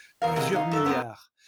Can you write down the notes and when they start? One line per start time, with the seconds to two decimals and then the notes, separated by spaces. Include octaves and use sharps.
0.22 E2 A#4 F5
0.36 C3 G#3 B3
0.53 D#4 F5
0.71 F#2 A4
0.86 B3 C4 A#4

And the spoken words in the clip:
plusieurs milliards?